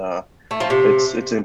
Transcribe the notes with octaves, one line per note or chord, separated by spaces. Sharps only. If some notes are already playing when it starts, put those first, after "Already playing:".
A3
F3
C3